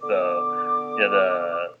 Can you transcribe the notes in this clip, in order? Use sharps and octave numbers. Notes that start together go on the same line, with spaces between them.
D3 B3 D6